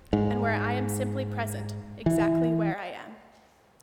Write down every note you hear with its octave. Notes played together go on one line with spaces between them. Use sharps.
G#2
E3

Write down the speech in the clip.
and where I am simply present, exactly where I am.